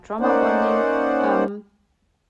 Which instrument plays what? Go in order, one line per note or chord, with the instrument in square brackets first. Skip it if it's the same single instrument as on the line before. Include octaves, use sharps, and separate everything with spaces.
[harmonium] A#3 C#4 D#4 C5 D5 F#5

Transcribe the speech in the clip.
Trauma Bonding ähm,